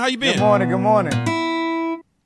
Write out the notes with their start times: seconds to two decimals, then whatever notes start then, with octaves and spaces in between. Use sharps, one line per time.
0.37 B2
1.11 A#2
1.26 E4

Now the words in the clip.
How you been? Good morning. Good morning.